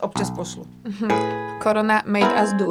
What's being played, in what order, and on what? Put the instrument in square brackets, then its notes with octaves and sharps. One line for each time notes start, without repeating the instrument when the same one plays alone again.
[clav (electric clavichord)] B1
[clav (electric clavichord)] A2 [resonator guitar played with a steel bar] G#4 B4
[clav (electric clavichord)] B3 E4 A#4 [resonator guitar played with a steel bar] C4 G#4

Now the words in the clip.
občas pošlu. Korona made us do